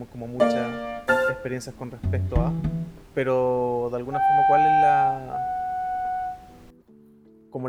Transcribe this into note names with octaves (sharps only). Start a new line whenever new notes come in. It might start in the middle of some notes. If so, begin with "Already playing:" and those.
A#3 D5
C5 A5 F6 A6
F#2
E3
E3
G5
F#5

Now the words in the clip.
como muchas experiencias con respecto a. Pero de alguna forma, ¿cuál es la como